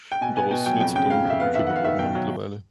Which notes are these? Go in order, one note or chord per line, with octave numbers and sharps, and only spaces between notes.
G5
B2 G#5
B3 G#5
B2 G5
F#3 G5
F2 G5
C#3 G5
F2 F5
F2 E5
B3 F5
D#3 E5
B3 F#5
F5
D#3 E5
B2 G5
F#3